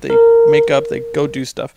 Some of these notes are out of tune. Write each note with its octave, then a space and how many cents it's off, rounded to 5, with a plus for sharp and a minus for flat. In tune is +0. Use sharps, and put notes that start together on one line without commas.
A#4 -15
A#4 -5